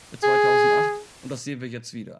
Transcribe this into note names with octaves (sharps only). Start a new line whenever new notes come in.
G#4